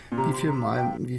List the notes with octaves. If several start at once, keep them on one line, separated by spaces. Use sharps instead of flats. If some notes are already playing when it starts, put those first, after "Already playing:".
A#2
C3 A#5
C6
A#5
F5
G5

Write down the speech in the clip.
wie viel mal, wie